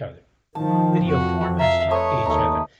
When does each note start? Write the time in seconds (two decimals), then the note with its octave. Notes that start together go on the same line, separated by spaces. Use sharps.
0.55 D#3 F3 A5
1.07 F2 F#4
1.59 E5 F5 A#5
1.91 A3 B4 C#5 D#5
2.26 D#2 A3 D#4